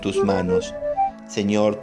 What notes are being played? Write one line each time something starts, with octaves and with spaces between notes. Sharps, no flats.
G4
B4
A#4
D5
D5
G5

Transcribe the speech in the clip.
tus manos. Señor,